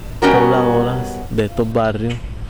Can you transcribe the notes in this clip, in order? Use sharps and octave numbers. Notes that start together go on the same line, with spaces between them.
B2 G3 B3 C#4 F#4 A#4